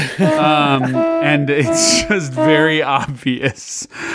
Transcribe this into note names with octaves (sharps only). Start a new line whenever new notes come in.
D#4
E4
E4
D#4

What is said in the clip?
um, and it's just very obvious.